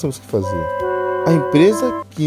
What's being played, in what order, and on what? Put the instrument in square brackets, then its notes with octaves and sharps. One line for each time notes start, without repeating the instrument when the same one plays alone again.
[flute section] C5 C#5 B5
[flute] F#4
[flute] E4 [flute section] D5 C6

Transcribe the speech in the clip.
temos que fazer? A empresa que